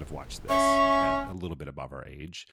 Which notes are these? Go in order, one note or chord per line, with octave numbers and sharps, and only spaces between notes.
C#4 E5 C#6